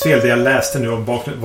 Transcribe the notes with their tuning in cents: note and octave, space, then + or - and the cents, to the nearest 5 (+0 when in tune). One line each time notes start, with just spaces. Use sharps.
C#5 +5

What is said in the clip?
fel, det jag läste nu om bakgrunden